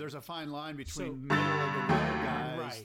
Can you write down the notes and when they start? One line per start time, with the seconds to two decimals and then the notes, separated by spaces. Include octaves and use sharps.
1.30 G2 D3 E6 A6
1.89 D#2 F#3 A3 G5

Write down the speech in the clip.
there's a fine line between So- middle of the road guys, Right.